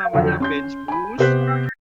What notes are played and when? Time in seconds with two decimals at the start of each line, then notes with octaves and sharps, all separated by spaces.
0.13 F2 D3 F#3
0.40 C#4 C6 G6
0.88 G#5 B5
1.18 C3 B3 G4 C5 F#6 B6